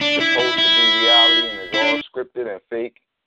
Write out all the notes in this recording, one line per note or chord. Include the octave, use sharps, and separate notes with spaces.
D4
E4
E4
E4
E4
D4